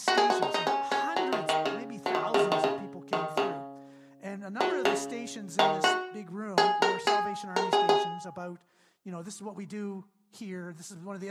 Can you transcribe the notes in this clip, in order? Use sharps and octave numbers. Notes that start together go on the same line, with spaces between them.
F#4
G#4
F#4
D#4
D#4
C#4
C#4
F#3
D#3
D#3
C#3
F#3
D#3
C#3
D#3
D#3
C#3
D#3
C#3
F#3
C#3
D#3
F#4
G#4
A#4
G#4
A#4
G#4
G#4